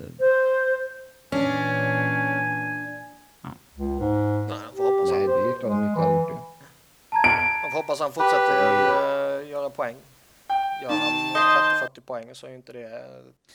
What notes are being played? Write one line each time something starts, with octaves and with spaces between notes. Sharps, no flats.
C5
A#2 E3 C#4 D4 G#5
C#2
G#2
G4
C5
G#3
E3
A5 A#5 G#6
D7
G4 B4
G5
D#3 A5
C5 D#5 C6